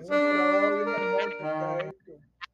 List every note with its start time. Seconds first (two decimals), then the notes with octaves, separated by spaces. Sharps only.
0.11 D4
0.86 A#4
1.42 D#3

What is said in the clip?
Es un saludo. trabajo bien hermoso que ha hecho.